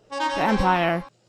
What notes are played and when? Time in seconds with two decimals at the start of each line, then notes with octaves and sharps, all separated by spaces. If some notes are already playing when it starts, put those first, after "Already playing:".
0.12 C#4
0.20 D#4
0.28 C#4
0.47 C4
0.56 C#4